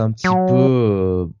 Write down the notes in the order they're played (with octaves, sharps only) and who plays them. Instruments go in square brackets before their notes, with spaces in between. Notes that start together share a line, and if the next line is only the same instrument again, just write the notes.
[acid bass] F#3